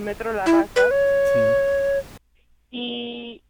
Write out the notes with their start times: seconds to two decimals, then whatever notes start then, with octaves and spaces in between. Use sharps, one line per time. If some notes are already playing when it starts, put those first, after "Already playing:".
0.46 E4
0.76 B4
0.91 C#5